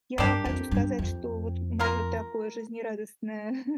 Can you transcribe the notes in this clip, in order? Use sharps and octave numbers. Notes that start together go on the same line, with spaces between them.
G2 A#3 D4 G4
F2
G2
F2
A#3 F4 A#4